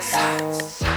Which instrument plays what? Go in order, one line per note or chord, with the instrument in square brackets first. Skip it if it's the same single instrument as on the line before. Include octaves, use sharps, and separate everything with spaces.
[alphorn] D#3 [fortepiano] F5 G#5 A#5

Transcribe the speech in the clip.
Suns.